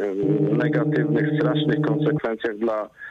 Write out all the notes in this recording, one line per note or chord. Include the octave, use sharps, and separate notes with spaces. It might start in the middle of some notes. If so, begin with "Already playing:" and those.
D3 D#3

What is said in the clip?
negatywnych, strasznych konsekwencjach dla